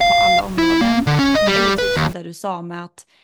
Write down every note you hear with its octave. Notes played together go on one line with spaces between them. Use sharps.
F5
E4
A#3
D3
C#4
D#5
G3
B4
D#2